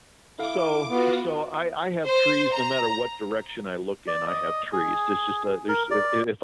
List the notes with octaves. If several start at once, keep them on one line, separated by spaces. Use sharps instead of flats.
E4 A4 F5 D6
B3 F4 F#4
C5
A#5
D5
D#5
G#4
A#4
D5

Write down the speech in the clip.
So, so I, I have trees no matter what direction I look in. I have trees. It's just a, there's if, if